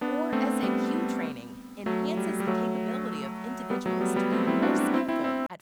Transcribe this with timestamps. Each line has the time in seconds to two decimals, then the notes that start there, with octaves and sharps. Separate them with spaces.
0.01 B3 D4
0.33 A3 C4
0.63 G3 B3
1.86 F#3 A3
2.17 G3
2.40 G3
2.47 F#3 A3
3.70 G3 B3
3.86 F#3 A3
4.01 G3 B3
4.16 G3 B3
4.32 A3 C4
4.47 C4 E4
4.62 D4 F#4
4.78 D4 F#4
4.93 C4 E4
5.08 C4 E4
5.24 C4 E4